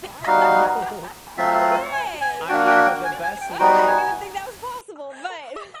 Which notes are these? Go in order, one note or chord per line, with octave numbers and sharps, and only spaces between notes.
E5
G3 B3 D#4 F#4 F5
F#3 A3 C4 F4 E5
G#5
G#5
A#3 D4 F#4 G5
G5
G5
G#5
G#5
G5
G3 B3 D#4 F#4 G5
G#5